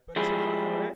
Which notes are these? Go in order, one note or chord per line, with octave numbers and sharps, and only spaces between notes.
F3 G3 G#3 E4 G#4